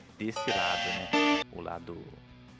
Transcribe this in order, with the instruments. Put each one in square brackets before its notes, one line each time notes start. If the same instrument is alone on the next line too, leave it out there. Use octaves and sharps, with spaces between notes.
[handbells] C#5 A5 D#6
[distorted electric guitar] A3 G5 [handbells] D5 F5 A#6
[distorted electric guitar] C#2 A4 [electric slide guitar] D4 [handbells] A#4 E5 D#6